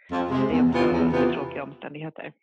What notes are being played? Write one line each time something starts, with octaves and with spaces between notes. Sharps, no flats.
F2
C3 G#3
E2
C3 E3 B3 F4
E2
C3 E3 B3 F4